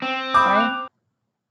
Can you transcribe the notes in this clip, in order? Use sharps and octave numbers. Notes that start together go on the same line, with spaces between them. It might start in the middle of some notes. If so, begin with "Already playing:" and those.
C4
B5 D6 D#6 G6
F#6 F7